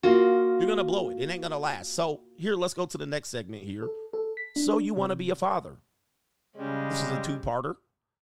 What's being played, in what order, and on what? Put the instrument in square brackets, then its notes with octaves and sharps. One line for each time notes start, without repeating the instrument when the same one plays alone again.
[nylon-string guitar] A#3 F4 F#4
[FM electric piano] A4
A4
B6
D4
C3
[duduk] C#3 [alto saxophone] G3 [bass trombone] G#3 [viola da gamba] C#4